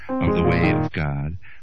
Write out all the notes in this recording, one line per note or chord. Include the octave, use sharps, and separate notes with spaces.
C4
G#3
A#2
D#3